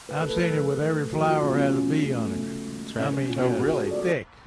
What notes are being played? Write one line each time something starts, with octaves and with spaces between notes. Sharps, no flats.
B4
A3 A4
B4
F3 B4
A3
F3 F#4
F4
A3 C#4
B3
C#4
F3 C#4
A3
C#3
G#3 B3
C#3 C#4
C#4
G#3 B3 F4
F#4
C#3 G#4
G#4
A4
G#3 B3 D5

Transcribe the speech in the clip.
I've seen it with every flower has a bee on it. That's right. I mean, Oh, really? Thick.